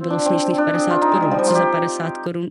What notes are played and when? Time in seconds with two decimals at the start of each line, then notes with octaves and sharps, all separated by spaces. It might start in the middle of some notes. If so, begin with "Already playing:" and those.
Already playing: C4 F4
0.10 D4
0.26 C4
0.58 D4
0.75 G#4
0.91 F4
1.01 D#4
1.12 G#3
1.22 G3
1.31 F3
1.39 G3
1.47 F4
1.55 G4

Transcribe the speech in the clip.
bylo směšných 50 korun. Co za 50 korun